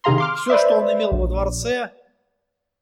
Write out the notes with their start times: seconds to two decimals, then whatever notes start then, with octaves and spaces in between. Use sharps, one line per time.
0.04 C3 D#3 G#4 F5 A#5 C6
0.18 C6 D6 F6
0.50 B4 C5 D5 E5
1.12 A#1